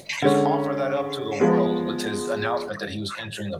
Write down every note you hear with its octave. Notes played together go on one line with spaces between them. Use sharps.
D3 G#3 C#4
F3 G#3 B3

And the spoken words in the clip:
just offer that up to the world with his announcement that he was entering the